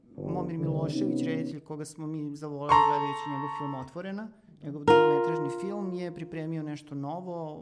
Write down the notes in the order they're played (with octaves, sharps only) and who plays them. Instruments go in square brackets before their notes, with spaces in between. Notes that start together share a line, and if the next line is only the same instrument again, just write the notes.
[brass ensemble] G1
C2 D3
C3 B3 C#4 D#4
[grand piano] A4 A#5 C6 C#6
[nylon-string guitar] F4 A#4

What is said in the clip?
Momir Milošević, reditelj koga smo mi zavolali gledajući njegov film Otvorena, njegov dugometražni film, je pripremio nešto novo.